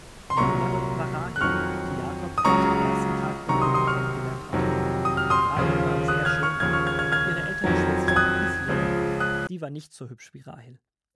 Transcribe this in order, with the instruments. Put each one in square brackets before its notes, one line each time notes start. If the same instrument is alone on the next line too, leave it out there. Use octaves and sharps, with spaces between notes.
[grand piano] C6
C2 A#2 F#3 A#5 C#6
F#6
F2 D#3 F#3 C#6 F6
D#6
C#2 C#3 F#3 A#5 C#6
C2 C3 D#3 F#3 A#5 C#6
C6 D#6
C6 D#6
C#6 F6
F2 C3 D#3 F#3
D#6
F6
C6 D#6
D#2 C#3 F3
D#6 F#6
F6 G#6
C#6 F6
D#2 C#3 F3 F6 G#6
C#6 F6
F6 G#6
F6 G#6
F6 G#6
F2 D#3 F#3
G#6
D#6 F#6
C#2 C#3 F3
D#6 F#6